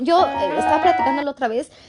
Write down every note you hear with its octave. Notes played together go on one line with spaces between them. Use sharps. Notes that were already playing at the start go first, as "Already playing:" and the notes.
C#4 G#5
A#5
D#4
F#5
G#5
E4 F#5
A#5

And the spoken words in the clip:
Yo eh, estaba platicando la otra vez